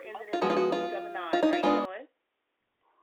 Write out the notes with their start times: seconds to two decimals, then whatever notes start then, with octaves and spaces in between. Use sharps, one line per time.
0.33 F4
0.41 F3 G#3 B3 F#4
0.50 F4
0.57 F#4
0.72 F4
1.33 F4
1.43 D#4
1.53 F4
1.63 G#3 B3 D4 F4